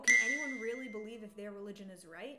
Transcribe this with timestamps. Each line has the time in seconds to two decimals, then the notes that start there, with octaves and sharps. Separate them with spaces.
0.08 B6 C7